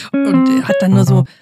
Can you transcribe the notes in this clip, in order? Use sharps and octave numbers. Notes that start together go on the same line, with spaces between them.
C#4
C4
C#5
B2
C3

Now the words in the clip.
und hat dann nur so,